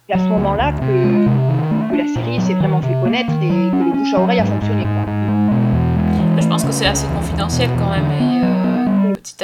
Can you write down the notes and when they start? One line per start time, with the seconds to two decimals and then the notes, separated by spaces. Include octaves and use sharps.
0.15 F#3
0.37 D2
0.60 D2
0.81 C3
1.04 G#3
1.26 C3
1.48 D#3
1.71 A3
1.93 D4
2.16 A#2
2.38 F#3
2.60 D#3
2.83 C3
3.05 A#3
3.28 D#3
3.50 F#3
3.73 C#4
3.94 C#4
4.17 F#3
4.39 G#2
4.62 G#2
4.84 G#2
5.07 G#2
5.28 G#3
5.51 B2
5.73 E2
5.96 G#3
6.18 E3
6.41 A3
6.64 C#3
6.85 C#2
7.08 E2
7.30 E2
7.52 B2
7.74 E2
7.97 D3
8.20 B3
8.43 F#3
8.64 B3
8.86 G3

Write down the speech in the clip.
c'est à ce moment-là que, que la série s'est vraiment fait connaître et que le bouche à oreille a fonctionné, quoi. Mm. Je pense que c'est assez confidentiel quand même et euh, Oui. petit